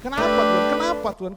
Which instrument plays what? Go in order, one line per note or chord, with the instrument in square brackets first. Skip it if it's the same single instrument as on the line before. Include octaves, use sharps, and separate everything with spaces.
[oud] A3 [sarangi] D4 [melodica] G4 [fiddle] B4